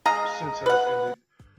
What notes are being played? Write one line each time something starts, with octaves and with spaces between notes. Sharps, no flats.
G#3 D#5 F5 A#5
B4 F#5